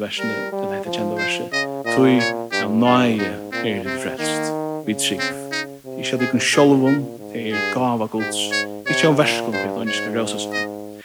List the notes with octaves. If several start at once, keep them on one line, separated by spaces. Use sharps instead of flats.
G3 A#4
G3
F3
C5
C#3 D#5
A#2 D#5
C#5
G2 G4
G2 F4
G#2 D#4
A#2 C4
C3 C4
D#3 A#3
C#3
C4
D#4
C3
G#4
A#2 G#4
A#2 A#4
G#2
G2 G#4
G#2 G4
C#5
C3 C#5
A#2
G2 C5
G#2 C#5
D#5